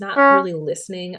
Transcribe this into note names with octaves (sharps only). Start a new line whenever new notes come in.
C#4